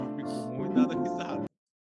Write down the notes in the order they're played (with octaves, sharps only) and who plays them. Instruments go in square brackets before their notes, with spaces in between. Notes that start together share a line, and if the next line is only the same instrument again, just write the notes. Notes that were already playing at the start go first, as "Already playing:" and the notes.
Already playing: [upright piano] C3 A3 D4 F4
C3 A3 D4 F4
[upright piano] D2 D3 F3 [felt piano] G3
[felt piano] C4
[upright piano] D2 D3 F3 [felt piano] F4
[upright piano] A2 G3 [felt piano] D4